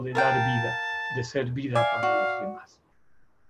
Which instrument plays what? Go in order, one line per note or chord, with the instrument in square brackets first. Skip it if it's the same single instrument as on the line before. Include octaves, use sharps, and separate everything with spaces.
[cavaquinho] A#4 F5 G5 [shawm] A5
[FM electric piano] D5 [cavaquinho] E5 G#5 D6 [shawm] F5
[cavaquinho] F#4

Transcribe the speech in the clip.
de dar vida, de ser vida para los demás.